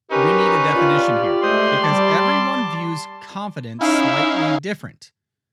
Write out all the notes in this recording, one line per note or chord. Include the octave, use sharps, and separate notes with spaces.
C#4 D#4 G4 A#4 B4
F4 G4 D5
G#3 A3 C5 C6 D#6
G3 A5 D6
C#4 D#4 E4 F5